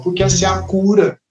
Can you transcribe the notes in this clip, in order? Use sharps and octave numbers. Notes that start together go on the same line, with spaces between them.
C3
F3
F2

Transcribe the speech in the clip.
Porque essa é a cura,